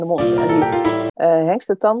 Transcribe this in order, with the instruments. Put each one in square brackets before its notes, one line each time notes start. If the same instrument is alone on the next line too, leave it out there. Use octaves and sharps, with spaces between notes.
[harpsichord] C2 A#2 F3 C4 F4 [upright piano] D5
[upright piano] A#4
A4
G4
F4
[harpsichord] A1 A2 G3 [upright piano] E4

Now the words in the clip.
de mond. En die uh,